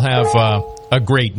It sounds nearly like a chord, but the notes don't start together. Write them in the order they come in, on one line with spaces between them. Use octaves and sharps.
F5 A4 F#5 G#5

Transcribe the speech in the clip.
have uh, a great